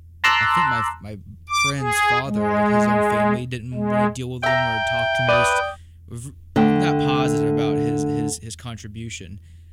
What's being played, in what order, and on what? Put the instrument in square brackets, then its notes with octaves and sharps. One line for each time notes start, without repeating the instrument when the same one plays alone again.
[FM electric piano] A5 A#5 C6 D6 E6 F#6
[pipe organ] D6
G#4
G#3
G#3
[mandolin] E5 A#5 [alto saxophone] G5
[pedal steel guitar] B4 [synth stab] D5 D#6
[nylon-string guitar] D3 A3 G5